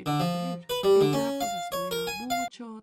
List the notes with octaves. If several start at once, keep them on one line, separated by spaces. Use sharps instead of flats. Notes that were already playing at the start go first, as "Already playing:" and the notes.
D3
F3
B4
G3
D3
C#4
F5
C#5
A#4
G#5
F5